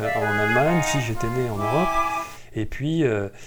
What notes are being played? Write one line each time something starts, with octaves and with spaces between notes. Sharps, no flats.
D5 E5 F5 E6
G#4 F#6
D#4 F4 F#5 G#5
F4
E4 G5 G#5 D6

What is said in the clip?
en Allemagne, si j'étais né en Europe, et puis euh,